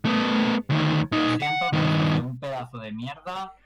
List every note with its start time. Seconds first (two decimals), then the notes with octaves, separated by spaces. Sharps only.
0.05 A3 B3
0.70 D2 D#3
1.12 A#2 D#4
1.42 F#5
1.73 G2 D#3